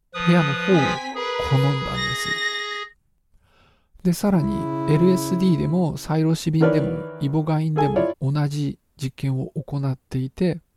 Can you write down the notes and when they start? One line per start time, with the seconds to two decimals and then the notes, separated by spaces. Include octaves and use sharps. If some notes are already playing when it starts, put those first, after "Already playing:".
0.14 F3 B4 D#6
0.72 C4 G#5 B6
1.15 G#4 A#4 B4
1.97 A#6
4.32 C#3 E4
6.60 D#3 E3 A#4 B4 C#5 D5
7.76 G#4 A4 G#5
7.96 E4 F4 C#5 D5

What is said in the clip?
部屋の方を好んだんです。で、さらに LSD でもサイロシビンでもイボガインでも同じ実験を行っていて、